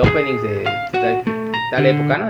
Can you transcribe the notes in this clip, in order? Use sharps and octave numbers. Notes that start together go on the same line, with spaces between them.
G#4
F5
F#4
A3
A#5
D3